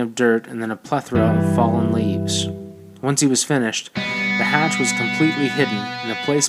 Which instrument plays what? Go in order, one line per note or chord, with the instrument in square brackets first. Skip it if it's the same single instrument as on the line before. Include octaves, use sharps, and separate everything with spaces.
[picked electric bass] G2 E3 G3
[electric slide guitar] B2 G3 D#5 [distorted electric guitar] B3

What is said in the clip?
of dirt and then a plethora of fallen leaves. Once he was finished, the hatch was completely hidden, and the place